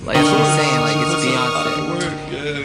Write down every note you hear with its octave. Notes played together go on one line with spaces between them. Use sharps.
D3 D#3 D4 C#6 D#6 F6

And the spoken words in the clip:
Like that's what I'm saying. Like She it's puts in a lot of Beyonce. work. Yeah,